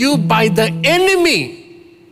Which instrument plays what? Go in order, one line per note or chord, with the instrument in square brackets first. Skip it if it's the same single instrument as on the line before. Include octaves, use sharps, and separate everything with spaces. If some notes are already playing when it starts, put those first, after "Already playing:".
[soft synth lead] E3